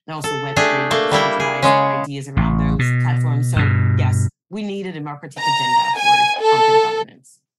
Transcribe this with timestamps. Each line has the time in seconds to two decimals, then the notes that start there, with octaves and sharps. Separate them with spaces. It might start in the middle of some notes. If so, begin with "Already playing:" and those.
0.24 A4
0.56 A3 D4 G4 G#4
0.91 A3 A#3
1.11 G3 A#3 E4 G5
1.40 G#4
1.62 C#3 G#3 C#4
2.37 A1
2.79 B2
3.56 G2 B2
5.38 A#5
5.95 G#5
6.39 A4